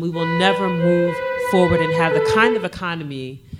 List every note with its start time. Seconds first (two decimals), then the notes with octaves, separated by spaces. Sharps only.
0.15 B4
0.80 C5
1.12 B4
2.11 A4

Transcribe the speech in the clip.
we will never move forward and have the kind of economy